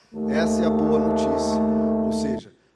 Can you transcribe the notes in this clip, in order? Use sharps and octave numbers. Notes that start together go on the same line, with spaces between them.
D#2 A3